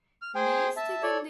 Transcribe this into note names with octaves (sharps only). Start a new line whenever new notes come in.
F6
G#4 C5 G5 G#5
E5 A5
A4 C#5 D5